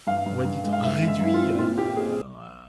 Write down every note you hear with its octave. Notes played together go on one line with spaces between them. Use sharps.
G2 F5
G2
G2
G#3
F5
G2 E5
G#3
E5
G2 E4
F4
C4
A#2 F4
A#2 G4
C4 G#4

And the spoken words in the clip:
on va dire réduit à,